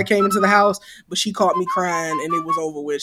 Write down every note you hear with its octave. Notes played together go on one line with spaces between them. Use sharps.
E6
E6
D#6
C6
C6
C#6
C6
C6
D6
C#6